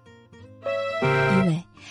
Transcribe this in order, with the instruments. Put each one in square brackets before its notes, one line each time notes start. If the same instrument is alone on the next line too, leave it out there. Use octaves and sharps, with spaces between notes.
[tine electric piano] C#5 [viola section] E5
[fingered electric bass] A1 C#3 B3 [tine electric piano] G4 [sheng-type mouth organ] A#4 C5 G5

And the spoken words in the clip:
因为